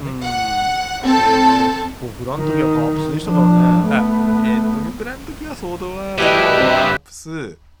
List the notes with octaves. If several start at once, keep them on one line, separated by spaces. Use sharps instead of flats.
F#5
C4 A4 A5
D#3 D#4
F3 D4
A3 B3
A2 G3 F#4 G4 B4 D#5 E5
D2 G2 C3 C4